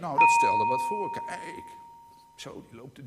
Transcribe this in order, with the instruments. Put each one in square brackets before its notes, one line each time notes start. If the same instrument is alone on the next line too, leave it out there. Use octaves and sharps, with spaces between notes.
[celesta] A#5 D#7